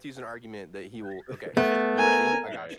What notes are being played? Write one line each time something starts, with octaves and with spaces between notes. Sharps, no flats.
A3 B3
A#4 G#5